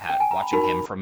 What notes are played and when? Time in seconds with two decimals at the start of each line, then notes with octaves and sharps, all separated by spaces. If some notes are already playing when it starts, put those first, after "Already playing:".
0.09 G5
0.20 G#5
0.31 A#5
0.42 B5
0.53 D#4 F#4 A#4 B5
0.64 B5